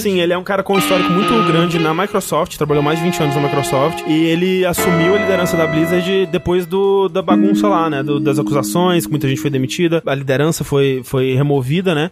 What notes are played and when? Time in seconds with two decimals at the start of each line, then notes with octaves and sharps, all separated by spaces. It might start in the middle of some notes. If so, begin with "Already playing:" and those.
0.75 D4 G5 D#6
1.22 E3 F4
1.75 G4 G#4
2.71 F4 G#4
4.78 F#2 B3 D4 F4 A4 B4 E5
7.30 G#3 D#4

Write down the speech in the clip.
Sim, ele é um cara com um histórico muito grande na Microsoft, trabalhou mais de 20 anos na Microsoft, e ele assumiu a liderança da Blizzard depois do, da bagunça lá, né? do- das acusações, que muita gente foi demitida, a liderança foi, foi removida, né?